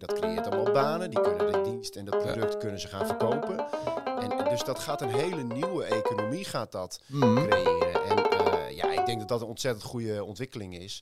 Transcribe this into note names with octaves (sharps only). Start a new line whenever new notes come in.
G#3
A3
A#3
G3
G#3
A3
G3
G#3
G#3
G3
G#3
G#3
A3
A#3
A3
A#3
A3
D4
D#4
E4
C#4
C4
B3
C4
C#4
D4
D#4
E4
F4
G4
G#4
A4
A#4
C#5
C5
C5
B4
C5
B4
C5
C5
B4
C5
A#4
A4
A#4
A4
A#4
A4
A#4
A4
G4
F#4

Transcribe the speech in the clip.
Dat creëert allemaal banen. Die kunnen die dienst en dat product kunnen ze gaan verkopen. En, en dus dat gaat een hele nieuwe economie gaat dat Mhm. creëren. En eh, ja, ik denk dat dat een ontzettend goede ontwikkeling is.